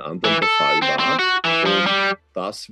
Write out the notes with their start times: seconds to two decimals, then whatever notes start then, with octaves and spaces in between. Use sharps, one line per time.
0.25 E3
0.42 A4
0.82 C4
0.99 C4
1.19 F#4
1.45 E3
1.66 F3
1.86 G3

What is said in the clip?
anderen der Fall war. Und das